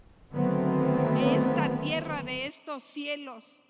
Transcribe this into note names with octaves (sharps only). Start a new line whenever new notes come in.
D3 D#3 F#3 A3 B3 C4